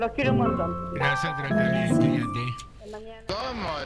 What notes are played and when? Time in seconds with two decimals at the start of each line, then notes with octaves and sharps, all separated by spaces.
0.23 A2 C3 G#3 A#3 C4 G4
0.45 F2 C5 C#6 E6
1.00 G5 A5 B5 D6 G6
1.49 C#2 F3 G#3 E5 G#6
1.88 D3 D#3 A#3 C4 D4 E4
2.23 D6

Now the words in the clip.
los quiero un montón. Nosotros también, cuídate. ¿Cómo